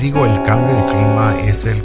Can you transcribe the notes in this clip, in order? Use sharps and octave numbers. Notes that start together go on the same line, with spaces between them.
C3 C#4